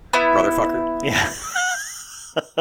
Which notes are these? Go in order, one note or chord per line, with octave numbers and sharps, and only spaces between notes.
B3 E4